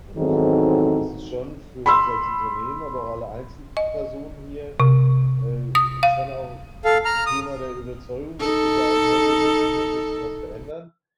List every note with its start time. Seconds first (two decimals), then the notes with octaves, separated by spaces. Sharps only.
0.17 E2 G#2 D#3 F#3 C4 A4
1.86 B5 C6 E6
3.77 D#5
4.80 C3
5.75 D#6
6.03 F5
6.85 A4 F5
7.05 A#5 F6
7.26 D#6
8.40 D#4 A4